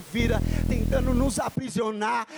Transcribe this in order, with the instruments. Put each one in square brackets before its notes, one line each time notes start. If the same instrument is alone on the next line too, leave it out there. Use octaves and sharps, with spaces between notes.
[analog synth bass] E1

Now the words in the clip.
vida, tentando nos aprisionar,